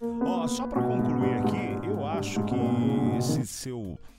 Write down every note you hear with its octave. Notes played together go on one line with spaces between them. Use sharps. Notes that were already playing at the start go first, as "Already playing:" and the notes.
Already playing: A#3
B3
B2
G#2
G2
G#2
G2
G#2
G2
G#2
B2
A#2
C#3
B2
D#3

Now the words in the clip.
Ó, só pra concluir aqui, eu acho que esse seu